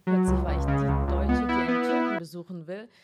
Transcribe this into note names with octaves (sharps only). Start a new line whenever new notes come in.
F#3
C#2
C#2
C#3
C#2
C#2
B3
E4
B3
E4